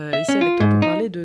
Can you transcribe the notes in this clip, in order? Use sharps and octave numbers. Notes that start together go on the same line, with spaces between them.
E5
C#4
F4
G#2
D#4